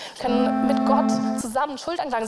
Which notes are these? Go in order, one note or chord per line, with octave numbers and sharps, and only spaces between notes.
A3 C4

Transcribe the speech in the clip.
Wir können mit Gott zusammen Schuld anklagen.